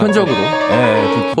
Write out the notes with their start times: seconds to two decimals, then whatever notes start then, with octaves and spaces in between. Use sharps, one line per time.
0.08 C#5
0.26 D#4 D5
0.42 D#5
0.53 C#5
0.61 D5
0.72 C5
0.83 B4
0.94 C#4 A#4
1.02 A4
1.10 A#4